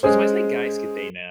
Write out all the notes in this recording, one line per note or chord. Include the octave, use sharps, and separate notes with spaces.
G#3 C#4 G#4 C5